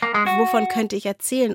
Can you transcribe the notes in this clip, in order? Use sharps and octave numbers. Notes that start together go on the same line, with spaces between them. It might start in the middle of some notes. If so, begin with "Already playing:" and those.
A#3
G#3
F#4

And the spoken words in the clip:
wovon könnte ich erzählen?